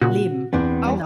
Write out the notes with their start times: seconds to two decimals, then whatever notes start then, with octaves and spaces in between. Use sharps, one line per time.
0.02 A#2 C#3 F#4
0.53 E2 B3 C4 D4